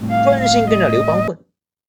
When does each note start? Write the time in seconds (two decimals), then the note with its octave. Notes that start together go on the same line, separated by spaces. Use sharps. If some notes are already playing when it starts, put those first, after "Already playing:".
Already playing: A2 G3 C4
0.10 F5
0.41 F5
0.70 D#5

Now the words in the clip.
专心跟着刘邦混。